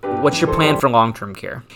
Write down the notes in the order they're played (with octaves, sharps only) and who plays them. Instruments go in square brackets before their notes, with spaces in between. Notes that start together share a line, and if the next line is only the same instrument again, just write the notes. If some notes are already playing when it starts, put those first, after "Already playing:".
[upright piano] G2 G4 B4
E3
A4 C5
G3